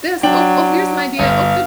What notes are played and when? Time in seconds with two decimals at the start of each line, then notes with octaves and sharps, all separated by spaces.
0.23 F#3 D4 G5 F#7
1.19 G1 F5